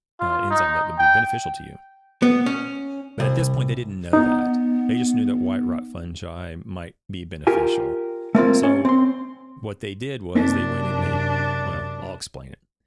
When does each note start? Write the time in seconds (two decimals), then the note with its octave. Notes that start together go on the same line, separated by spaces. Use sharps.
0.20 F4
0.50 D#4
0.98 G5
2.22 B3
2.46 C#4
3.20 C2
4.13 B3 D#4
7.47 F4 G4 A#4 G#5
8.35 A3 A#3 C4 F4
8.63 C#4
8.85 C4 C6
10.35 F#2 C3 A#3 C4 D4 D#4